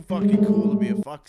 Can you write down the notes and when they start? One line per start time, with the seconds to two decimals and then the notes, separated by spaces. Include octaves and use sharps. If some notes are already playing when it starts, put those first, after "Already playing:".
0.10 G3
0.21 G#3
0.33 A3